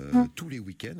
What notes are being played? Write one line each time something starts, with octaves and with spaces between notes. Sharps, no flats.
B3